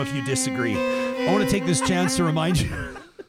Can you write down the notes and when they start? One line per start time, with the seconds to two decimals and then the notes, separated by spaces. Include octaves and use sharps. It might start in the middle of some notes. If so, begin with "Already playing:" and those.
Already playing: C#4
0.31 C4
0.73 B3 C5
1.16 C4 B4
1.59 C4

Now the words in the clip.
if you disagree. I want to take this chance to remind you